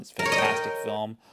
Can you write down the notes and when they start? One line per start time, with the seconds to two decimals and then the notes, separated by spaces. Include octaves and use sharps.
0.19 A#4
0.25 C#5
0.32 D#5
0.38 G5
0.45 A#4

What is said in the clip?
It's a fantastic film.